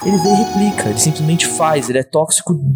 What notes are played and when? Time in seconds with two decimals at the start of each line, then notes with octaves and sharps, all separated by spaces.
0.01 F1 D#2 D#3 F#3 G#5
0.13 G#5
0.25 F#5
0.36 F#5
0.71 G#2 F#3 B3 F4
1.41 B2 A#3 D#4 F#4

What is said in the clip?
Ele vê e replica, ele simplesmente faz, ele é tóxico